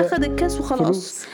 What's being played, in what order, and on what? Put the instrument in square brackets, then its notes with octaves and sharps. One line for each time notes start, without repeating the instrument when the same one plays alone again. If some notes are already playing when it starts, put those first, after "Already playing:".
[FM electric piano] G1 [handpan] C#4 [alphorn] G#4